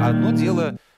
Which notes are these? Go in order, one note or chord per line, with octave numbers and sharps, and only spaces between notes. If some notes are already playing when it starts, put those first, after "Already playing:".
Already playing: A#2 D#3 G3 A#3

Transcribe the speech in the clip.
одно дело